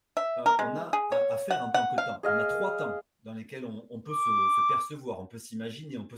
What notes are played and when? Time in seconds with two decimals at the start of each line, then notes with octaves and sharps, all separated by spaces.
0.17 E5
0.46 A#4
0.59 G#3
0.93 G#4
1.12 C#5
1.51 F#5
1.74 F#5
1.98 F5
2.23 G#4 D#5 F5
4.08 D6